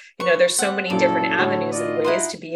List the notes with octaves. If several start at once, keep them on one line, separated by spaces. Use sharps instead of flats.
B4 C#6
C4 F#5
F#2 A#2 F3 F#3 E4 A4 D6
A2 D3 F#4 C#5
F4 D5 D#5
D#4 E4 F#5 C6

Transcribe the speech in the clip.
you know there's so many different avenues and ways to be